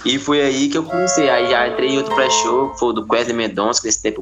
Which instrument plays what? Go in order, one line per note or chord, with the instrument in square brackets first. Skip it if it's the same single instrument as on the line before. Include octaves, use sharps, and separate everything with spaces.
[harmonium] C#5 E5 F5
A3
[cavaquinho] C5 A#5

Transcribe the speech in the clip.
E foi aí que eu comecei. Aí já entrei em outro pré-show, que foi o do Wesley Mendonça, que nesse tempo